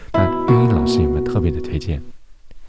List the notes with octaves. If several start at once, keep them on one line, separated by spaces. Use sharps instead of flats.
B2 E4
A#3 F#4
B2
B2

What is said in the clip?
那玉英老师有没有特别的推荐？